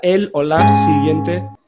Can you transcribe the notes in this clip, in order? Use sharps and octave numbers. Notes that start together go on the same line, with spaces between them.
G#2 C#4 A#4 G#5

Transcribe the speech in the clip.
él o la siguiente.